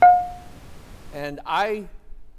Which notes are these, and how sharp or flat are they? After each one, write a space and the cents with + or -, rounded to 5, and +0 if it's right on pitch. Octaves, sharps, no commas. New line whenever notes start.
F5 +45